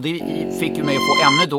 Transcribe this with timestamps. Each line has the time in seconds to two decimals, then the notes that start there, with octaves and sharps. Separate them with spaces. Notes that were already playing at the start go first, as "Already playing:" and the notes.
0.20 F#1
0.81 C6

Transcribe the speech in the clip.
det fick ju mig att få ännu